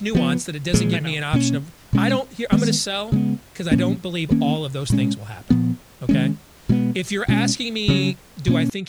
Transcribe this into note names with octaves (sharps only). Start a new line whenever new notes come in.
F3 B3
A#2 F3 G#3
B2 A#3 C#4
B2 G#3 C#4
D#3 G#3 B3
C#3 G#3 B3
A#2 F3 A#3 C#4
D#3 A#3 C#4
A#2 G#3 C#4
A#2 F3 B3
D#3 G#3 C#4
B2 G#3 B3
B2 G#3 C#4
C#3 F#3 C#4
B2 A#3 C#4